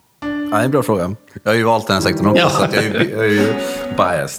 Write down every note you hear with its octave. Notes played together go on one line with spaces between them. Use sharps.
D4
D#3 E3 G3
C5
F#3 B3 C#4